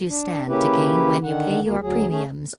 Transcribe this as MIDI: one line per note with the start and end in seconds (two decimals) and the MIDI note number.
0.09 0.42 62
0.48 1.17 49
0.48 1.17 58
0.48 1.17 61
0.48 1.17 64
0.48 1.17 67
0.48 1.17 71
1.24 1.60 50
1.24 1.60 51
1.24 1.60 78
1.63 1.76 38
1.63 1.76 58
1.82 2.07 38
1.82 2.07 54
1.82 2.07 68
2.10 2.24 57
2.10 2.24 61
2.10 2.24 68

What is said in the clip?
you stand to gain when you pay your premiums